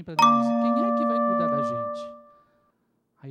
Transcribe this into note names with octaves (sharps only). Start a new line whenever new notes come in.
A#3 D5 A#5 D6